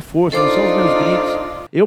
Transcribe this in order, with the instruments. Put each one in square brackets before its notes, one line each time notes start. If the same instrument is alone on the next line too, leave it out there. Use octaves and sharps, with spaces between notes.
[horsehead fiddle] D4 D#4 [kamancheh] F4 D5 [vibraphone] A4 C5 D6